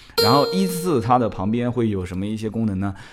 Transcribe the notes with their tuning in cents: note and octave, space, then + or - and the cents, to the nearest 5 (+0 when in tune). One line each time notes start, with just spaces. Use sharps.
A#4 -10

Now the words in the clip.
然后依次它的旁边会有什么一些功能呢？